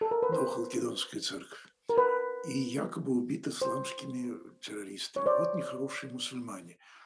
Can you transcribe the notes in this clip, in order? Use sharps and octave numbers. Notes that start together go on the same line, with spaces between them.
A4
A#4
B4
C5
A#4
B4
C5
C#5
C5 D5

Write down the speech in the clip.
Халкидонская церковь и якобы убит исламскими террористами. Вот нехорошие мусульмане.